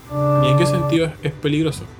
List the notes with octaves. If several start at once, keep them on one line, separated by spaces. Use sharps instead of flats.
C#3 D4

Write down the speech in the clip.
¿Y en qué sentido es peligroso?